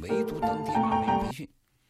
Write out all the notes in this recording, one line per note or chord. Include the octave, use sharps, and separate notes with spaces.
A2 G4 A#4
A2 F5 A5
A5
A2 G5 A#5
C#6
G5 A#5
G3 G5 A#5